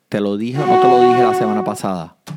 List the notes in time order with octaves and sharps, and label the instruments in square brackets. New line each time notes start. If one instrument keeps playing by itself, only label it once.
[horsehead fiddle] F#4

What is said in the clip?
¿Te lo dije o no te lo dije la semana pasada?